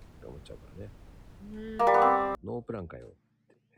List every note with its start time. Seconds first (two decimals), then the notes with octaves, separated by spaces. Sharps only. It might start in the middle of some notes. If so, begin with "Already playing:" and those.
1.79 A#3
1.87 G3
1.94 B3
2.02 C4